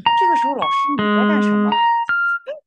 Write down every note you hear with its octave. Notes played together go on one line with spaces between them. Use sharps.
A#5
C#6
G#3
A#5
F6